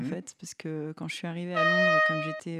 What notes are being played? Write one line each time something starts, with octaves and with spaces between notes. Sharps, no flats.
D#5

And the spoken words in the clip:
Mhm. fait, parce que quand je suis arrivée à Londres, comme j'étais